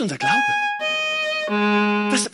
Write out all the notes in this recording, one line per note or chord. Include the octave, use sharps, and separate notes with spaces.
G#5
D#5
G#3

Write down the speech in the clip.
unser Glaube? Was,